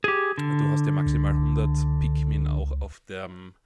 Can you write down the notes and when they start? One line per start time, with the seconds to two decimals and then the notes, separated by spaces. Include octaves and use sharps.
0.04 G4 G#4
0.38 D3
1.06 C#2